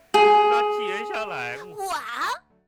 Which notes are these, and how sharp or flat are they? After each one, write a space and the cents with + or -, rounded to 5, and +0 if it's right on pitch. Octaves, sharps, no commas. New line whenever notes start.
G#4 +10